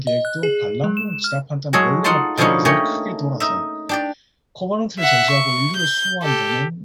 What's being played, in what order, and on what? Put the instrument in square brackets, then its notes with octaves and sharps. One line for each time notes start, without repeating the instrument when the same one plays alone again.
[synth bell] D#5
F#6
G#4
G#3
E7
F6
[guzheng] F#3 G#3 G#4 A4 C#5
D#4 F4 F#5 A5 C6
B2 D3 F3 G#3 C#4 D#4
A3 A#3 C#4 G4 C#5 D#5
D#4 E5
D4 G4 D5
[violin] E5 F#5
C#6
G6
G4 A4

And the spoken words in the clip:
계획도 반란군을 진압한다는 원래 목표에서 크게 돌아서 코버넌트를 저지하고 인류를 수호한다는